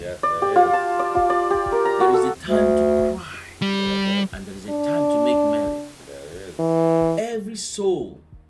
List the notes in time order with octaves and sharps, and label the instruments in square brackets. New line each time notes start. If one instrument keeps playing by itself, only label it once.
[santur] D5
G4
F4
A5
D5
F4
D5
G4
A#4
A#5
F#4
A4
[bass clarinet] D2
[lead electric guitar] G3
[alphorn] D4
E3